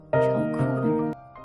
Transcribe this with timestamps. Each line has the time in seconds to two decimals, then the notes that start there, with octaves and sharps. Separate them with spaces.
0.13 C3 A#4 D#5
0.36 D#3 A#3
0.59 C3
0.83 D#3 A#3